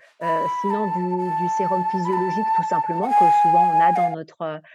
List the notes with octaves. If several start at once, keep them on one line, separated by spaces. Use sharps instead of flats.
B5
A5
A5
B5
A5
F#5
G#5
F5